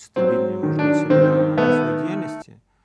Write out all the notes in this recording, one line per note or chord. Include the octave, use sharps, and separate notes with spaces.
F#3 C4
D#3
D4
D#3 C4
A3 B3